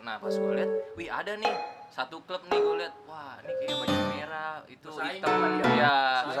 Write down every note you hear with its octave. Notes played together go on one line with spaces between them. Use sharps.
G3 A4 C#5
G#5
G#4
C5 D5
D4
G2 C5 D5 D#5 G5
F#3 D#4 A4 B4 F#5
B2 A3 A#3 F#4 B4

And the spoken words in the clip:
Nah, pas gua lihat, wih ada nih satu klub nih gue lihat wah ini kayak baju merah itu Bersaing hitam iya.